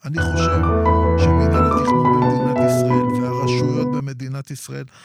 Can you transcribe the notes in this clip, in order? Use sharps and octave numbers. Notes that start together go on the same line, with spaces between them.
E2 F#6
E3
E6
E2
D6
A3
E2 B5
E3
E2
A3
B3 E6
B3 D6
B2 B5
B2 B5
B3 A5
B3
B2 E5
B2
B3 B5
B3
B2
B2
B3
B3